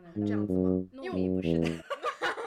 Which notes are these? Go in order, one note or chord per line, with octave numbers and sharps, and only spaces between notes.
G#2
F#2
F#2
E2